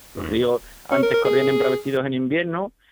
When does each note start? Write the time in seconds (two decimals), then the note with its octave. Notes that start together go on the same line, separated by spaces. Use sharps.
0.91 C#4
1.02 A#4
1.14 A#4
1.25 G#4